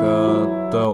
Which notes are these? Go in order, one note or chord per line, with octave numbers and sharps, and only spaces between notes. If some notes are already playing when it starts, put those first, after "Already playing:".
Already playing: E2 E4
F#3